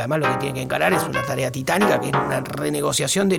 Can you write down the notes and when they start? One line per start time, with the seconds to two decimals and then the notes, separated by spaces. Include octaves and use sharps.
0.24 G3 C4 D#4 G#4
0.92 D#3 E3 G3
1.14 C5 C#5
1.81 B1 B2 G#3 B3 C#4 D#4
2.13 D3 F#3 G#3 A#3 B3 C#4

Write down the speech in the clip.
además lo que tiene que encarar es una tarea titánica, que es una renegociación de